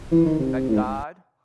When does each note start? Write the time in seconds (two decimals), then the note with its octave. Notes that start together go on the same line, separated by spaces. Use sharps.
0.12 E3
0.26 D#3
0.39 C3
0.68 A2
0.75 G#2